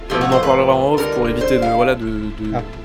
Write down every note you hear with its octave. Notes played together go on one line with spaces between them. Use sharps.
A2 F3 A3 G4
F#4
C5
B4
D3 G3 A#4
C5
F5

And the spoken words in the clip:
On en parlera en off pour éviter de voilà de, de, Ah.